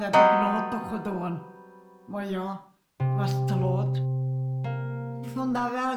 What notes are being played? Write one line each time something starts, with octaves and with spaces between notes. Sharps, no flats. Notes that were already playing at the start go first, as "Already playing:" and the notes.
F#3 G3 B3 C4 D#5
C3
A#3